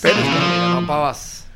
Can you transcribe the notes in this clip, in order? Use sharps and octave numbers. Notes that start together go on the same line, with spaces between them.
G#3
A#2
C#3
E3
F3